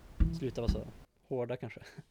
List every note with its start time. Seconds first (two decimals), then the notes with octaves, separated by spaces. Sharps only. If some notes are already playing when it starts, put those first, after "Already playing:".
0.20 E3
0.68 F#3